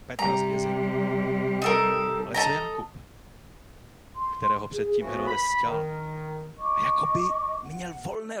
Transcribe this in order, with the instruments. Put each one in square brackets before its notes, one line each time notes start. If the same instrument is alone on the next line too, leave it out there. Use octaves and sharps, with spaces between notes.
[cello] C3 G3 [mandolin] A#5
[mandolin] D#4 A4 A#4
A4 D#5 A#5
[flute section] C6
G#4
[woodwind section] A2 E3 F3 B3 F#4
B5
D#3
[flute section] D#5 C#6 D6
F#5